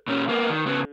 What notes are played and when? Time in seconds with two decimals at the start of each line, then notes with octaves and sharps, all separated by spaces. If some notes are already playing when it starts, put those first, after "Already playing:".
0.08 A#2 C#4
0.29 A#3 B3
0.50 D#3
0.66 C#3 B3